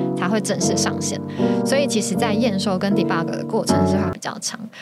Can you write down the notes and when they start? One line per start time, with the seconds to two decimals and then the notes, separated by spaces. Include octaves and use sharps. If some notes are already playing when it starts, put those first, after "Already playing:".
Already playing: C#3 F#3 B3 E4
0.60 G2 D3 A#3 E4
1.38 B2 G3 A#3
2.15 G2 D3 A#3 D4
2.91 D3 A#3 E4
3.69 F#2 D3 F#3